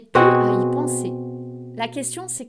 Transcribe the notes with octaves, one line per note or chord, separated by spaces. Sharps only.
B2 C4 F#4 G#4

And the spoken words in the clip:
pu à y penser. La question, c'est